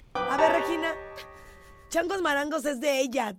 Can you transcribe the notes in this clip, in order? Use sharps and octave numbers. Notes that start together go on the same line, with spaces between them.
B4 G5 D6
G4 C#5 D#5 A5 A#5 C#6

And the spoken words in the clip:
A ver, Regina. Changos marangos es de ella.